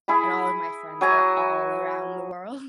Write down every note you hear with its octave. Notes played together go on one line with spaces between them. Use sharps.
E4 G#4 B5
F#3 G#5 A#5